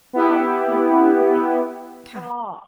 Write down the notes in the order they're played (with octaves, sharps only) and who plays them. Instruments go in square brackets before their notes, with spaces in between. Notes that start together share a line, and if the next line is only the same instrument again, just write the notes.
[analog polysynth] B3 E4 G4